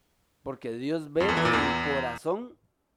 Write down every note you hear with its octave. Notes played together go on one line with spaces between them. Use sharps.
F2
E2
E3
A#2
E2